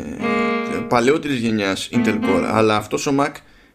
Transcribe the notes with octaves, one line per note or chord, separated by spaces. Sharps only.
G#3 A#3
A3 B3
A#3 C4